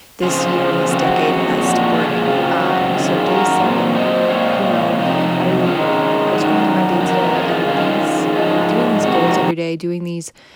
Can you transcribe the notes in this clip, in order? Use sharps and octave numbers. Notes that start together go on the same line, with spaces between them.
C#3 F3 C4 F4 G#4
F2 C#3 F#3 C4 F#4
A#2 F3 G#3 F#4
F#4
F4 G#4
C#3 F#3 C4 F4
F#4
F#2 D#3 G#3 F4 G#4
F#4 A#4
A#2 F#3 C4
C5 D#5
A#2 G#3 C4 C#5 F5
F2 C3 D#4
D#3 G#3 C#4
F#2 D#3 F#3
F2 D#3 A#3 F#4 A#4
F#4
F4 G#4
D#3 G#3 C#4 F4 G#4
G#2 F3 G#3
F2 C3 D#3 F#4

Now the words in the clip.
this year and this decade has to bring. Um, so day seven, you know, I I was going through my day today, and these doing these goals every day, doing these